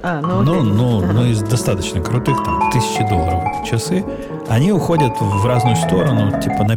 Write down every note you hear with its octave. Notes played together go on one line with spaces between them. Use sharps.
G#2 C#6
E4
F#3
A3
G#2
E4
F#3
A3
G#2
E4 B5
C#6
F#3 B5
A5
A3
D#2 F#5
F#5
C#4
F#5
D#3
G#5
A3
D#2
C#4
D#3
A3
D#2
C#4 A5
D#3
B5
A3
F#5
E2 G#5
E5
B3
D#5
C#3
D#5
G#3 E5
F#5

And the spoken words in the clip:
А, ну Ну, ну, ага. ну из достаточно крутых, там, тысячи долларовые часы, они уходят в разную сторону, типа на